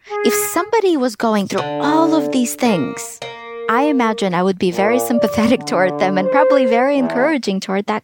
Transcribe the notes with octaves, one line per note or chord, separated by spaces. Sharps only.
G#4
D3
A#3
A#3
A#2
D5
D3
C5
E2